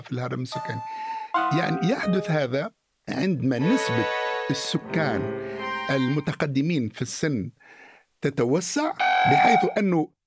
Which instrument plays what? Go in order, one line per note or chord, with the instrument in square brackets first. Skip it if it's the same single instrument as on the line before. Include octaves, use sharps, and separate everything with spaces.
[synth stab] D#5 [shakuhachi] A5
[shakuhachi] E4 [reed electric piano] F5 F#5 D#6 [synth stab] C6
[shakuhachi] G4
[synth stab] D2 [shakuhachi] G#4 [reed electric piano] D#5
[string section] A4 B4 C#5 D#5 F#5
C#2 A2 C3
G5 A#5 C6
[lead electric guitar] F#5 G5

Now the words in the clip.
في الهرم السكاني؟ يعني يحدث هذا عندما نسبة السكان المتقدمين في السن تتوسع بحيث أنه